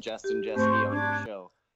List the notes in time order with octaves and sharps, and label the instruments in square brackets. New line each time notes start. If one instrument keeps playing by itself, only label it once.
[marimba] G4
[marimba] G#2 A3 C4 [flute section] C5 C#6 G6
[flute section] D4 D6 G#6